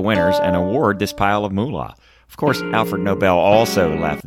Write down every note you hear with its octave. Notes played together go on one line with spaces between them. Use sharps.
D4
F3 D4 G#4 A#4 F6
F#3 G#3 C#4 F#4 G4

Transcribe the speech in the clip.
winners and award this pile of moolah. Of course, Alfred Nobel also left